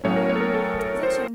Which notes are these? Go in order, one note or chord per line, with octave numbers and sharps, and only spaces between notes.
A2 F#3 A3 C#4 C#5
A#4
C#5
A4
A#4
A4
A#4
C5